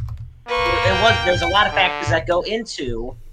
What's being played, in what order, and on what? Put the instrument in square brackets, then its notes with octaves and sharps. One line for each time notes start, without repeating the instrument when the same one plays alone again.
[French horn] A#3 [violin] B4 C#6
[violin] G5
[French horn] D3